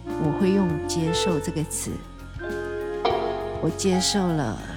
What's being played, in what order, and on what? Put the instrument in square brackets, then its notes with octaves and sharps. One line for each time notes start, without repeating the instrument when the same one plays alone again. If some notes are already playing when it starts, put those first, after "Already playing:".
[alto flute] D4 [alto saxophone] F4
[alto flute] D4
[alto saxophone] A4 [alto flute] B4
[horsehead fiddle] F4 G#4 [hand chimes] D#5 G6
[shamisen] A#3 F#4 G4 [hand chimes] E5
[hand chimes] F5 G5 G#5